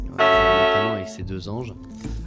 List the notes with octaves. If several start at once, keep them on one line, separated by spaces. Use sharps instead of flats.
A3 C#4 F#4 E5